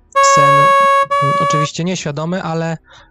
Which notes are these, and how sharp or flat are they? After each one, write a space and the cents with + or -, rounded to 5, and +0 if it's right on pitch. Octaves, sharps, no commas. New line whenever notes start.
C#5 -5
C#5 +35